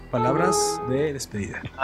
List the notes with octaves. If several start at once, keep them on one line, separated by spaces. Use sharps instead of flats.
A4
E3
G#4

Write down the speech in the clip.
Palabras de despedida.